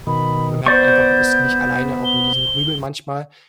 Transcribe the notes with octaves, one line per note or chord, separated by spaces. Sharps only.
B2 D#3 B5
B3 C5 D5 C#6 G6
G7